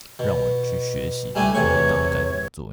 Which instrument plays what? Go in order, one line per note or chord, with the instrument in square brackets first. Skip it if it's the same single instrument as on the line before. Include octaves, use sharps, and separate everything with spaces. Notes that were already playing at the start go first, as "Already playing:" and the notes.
[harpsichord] B2
[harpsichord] G3 A3 D4 [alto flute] G#5
[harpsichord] E2 C3 C#6 [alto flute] C#5